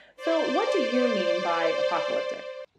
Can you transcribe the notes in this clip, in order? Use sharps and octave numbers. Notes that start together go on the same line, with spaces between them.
C5 D5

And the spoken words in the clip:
Phil, what do you mean by apocalyptic?